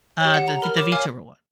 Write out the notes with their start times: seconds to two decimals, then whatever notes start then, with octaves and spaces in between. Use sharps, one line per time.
0.20 G4 C#5
0.34 F#5
0.48 A#5
0.62 A#4 B5 F6
0.75 C#5 D6 E7
0.92 C#5 F5 G#5 D6 F6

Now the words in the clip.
Uh, the the VTuber one.